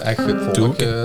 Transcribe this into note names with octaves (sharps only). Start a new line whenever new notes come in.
C4
G#3
G3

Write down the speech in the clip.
echt het volk. Toeken.